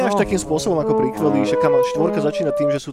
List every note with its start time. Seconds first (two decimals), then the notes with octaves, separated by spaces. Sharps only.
0.13 G#2
0.42 C#3
0.79 A3
1.13 G#2
1.47 B4
1.95 G#3
2.32 D5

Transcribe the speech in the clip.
až No. takým spôsobom ako príkvely, že kam štvorka začína tým, že sú